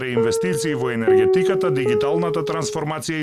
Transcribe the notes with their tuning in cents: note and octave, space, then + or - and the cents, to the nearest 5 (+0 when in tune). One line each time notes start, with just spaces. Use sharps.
A#4 -45
F#4 +30
G#4 +30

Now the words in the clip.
реинвестиции во енергетиката, дигиталната трансформација